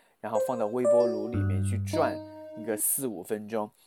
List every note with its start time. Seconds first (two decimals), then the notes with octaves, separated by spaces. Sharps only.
0.35 C5
0.85 D5
1.00 F#4
1.34 G2
1.93 D#4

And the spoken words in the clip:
然后放到微波炉里面去转一个四五分钟。